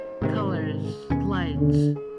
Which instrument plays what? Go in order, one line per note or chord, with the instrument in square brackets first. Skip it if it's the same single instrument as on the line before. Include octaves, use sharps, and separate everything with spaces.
[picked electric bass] G#2 C3 D#3
D#2 B2 C#4
[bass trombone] D3